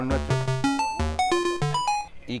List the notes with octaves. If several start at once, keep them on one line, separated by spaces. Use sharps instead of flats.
D2
C3
C3
C#4
A5
D#2
F#5
F4
F4
D3
B5
G#5